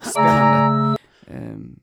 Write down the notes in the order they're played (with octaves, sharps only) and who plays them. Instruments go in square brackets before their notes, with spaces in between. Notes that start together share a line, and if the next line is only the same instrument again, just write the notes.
[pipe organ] C#3 A3 E6 [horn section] D5 G#5 A#5